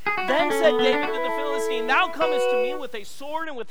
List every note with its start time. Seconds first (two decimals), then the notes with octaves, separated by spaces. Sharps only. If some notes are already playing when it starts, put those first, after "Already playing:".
0.07 G#4
0.18 F#4
0.28 E4
0.39 D4
0.50 C#4 A4
0.64 B3
0.79 B3
0.93 D4
1.03 F#4
1.07 E4 A4
1.18 B4
1.29 A4
2.21 F#4 B4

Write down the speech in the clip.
Then said David to the Philistine, Thou comest to me with a sword and with